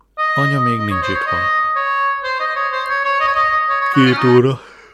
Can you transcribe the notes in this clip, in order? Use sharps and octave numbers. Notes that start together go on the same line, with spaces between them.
D#5
D#5
C#5
C5
C#5
D#5
C#5
C5
D#5
C#5
C5
C#5
C#5
D#5
C#5
D#5
C#5
C#5
F#4
F4
C#4
D#4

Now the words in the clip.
Anya még nincs itthon. Két óra.